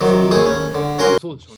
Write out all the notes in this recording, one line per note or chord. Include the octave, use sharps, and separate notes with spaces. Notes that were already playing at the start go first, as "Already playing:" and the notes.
C3 D#3 F#3
D#2 A2 A3 G#4 D#6
C#4
D3
C#4 F#4 A#4 G#5 C6